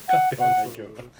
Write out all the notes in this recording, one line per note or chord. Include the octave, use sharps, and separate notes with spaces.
F#5
F#5